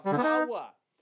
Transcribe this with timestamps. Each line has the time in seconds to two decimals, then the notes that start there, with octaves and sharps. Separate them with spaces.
0.05 G3
0.11 D3
0.17 B3
0.23 D#4